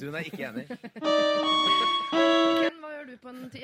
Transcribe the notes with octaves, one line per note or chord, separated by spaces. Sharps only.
D#4 D5
C#6
E4 C#5